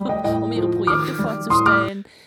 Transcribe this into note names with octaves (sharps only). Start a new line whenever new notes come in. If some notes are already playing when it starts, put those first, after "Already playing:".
Already playing: G3
D#5 G5
A2 D#5 G5
F3
D#3 D6 F6
G3
A2 C6 D#6
D6 F6